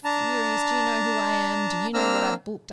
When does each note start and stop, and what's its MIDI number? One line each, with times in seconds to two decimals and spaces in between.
0.04 1.87 62
0.04 1.87 81
0.04 1.87 82
1.94 2.34 58
1.94 2.34 60
1.94 2.34 62
1.94 2.34 82
1.94 2.34 88
1.94 2.34 89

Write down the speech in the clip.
furious do you know who i am? Do you know what i've booked?